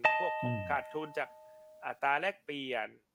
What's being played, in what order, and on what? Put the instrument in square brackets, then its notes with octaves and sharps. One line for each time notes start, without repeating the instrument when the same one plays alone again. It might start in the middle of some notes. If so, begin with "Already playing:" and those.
[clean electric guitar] D#5 A5